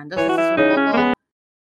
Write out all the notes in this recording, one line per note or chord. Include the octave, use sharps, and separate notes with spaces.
E3 C#5
F#4
E4
C#3 D#4
C#4
A#3
G#3 B3